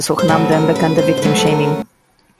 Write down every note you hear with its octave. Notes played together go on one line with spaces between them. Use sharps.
C5
C#3 F#3 A3 B4
A#4
B4
C5
C5
C#3 F#3 A3 B4
A4
A#4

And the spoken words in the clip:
zogenaamde en bekende victim shaming.